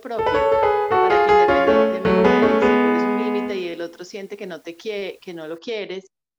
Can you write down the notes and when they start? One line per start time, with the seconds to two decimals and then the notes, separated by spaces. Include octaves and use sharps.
0.19 A4
0.26 B4
0.34 A4 C#5
0.52 A4
0.63 G#4 B4
0.91 F#4 A4
1.10 F4 G#4
1.28 F4 G#4
1.48 C#4 F4
1.67 A3 C#4
2.05 F#3 A3
2.18 A3
2.24 G#3 B3
2.42 A3 C#4
2.62 G#3 B3